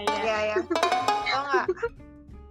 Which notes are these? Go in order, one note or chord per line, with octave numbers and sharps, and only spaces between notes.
D4
E4
F4
F#4
G#4